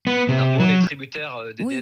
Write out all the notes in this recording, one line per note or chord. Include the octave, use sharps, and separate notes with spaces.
B3
C3
F#3